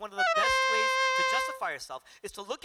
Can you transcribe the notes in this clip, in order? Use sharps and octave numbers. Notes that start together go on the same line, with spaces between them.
F#5
E5
D#5
C5